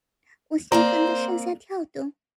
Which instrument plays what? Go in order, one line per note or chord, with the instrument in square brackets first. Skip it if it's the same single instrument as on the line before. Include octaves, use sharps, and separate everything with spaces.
[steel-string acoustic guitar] A#3 C4 D5 [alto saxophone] C5 [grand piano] A#5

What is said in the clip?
我兴奋的上下跳动，